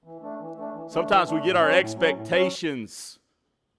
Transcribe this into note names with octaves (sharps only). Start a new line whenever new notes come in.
E3
A3 D4
E3
A3 D4
E3
A3 D4
E3
A3 D4
A2
F#3 C#4
A2
F#3 C#4
A2
F#3 C#4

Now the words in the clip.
Sometimes we get our expectations